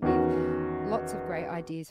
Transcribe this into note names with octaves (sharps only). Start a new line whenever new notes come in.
E2 D#3 C#4 F#4